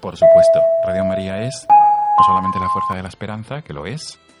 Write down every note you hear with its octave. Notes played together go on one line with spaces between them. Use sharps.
E5
G#5
C6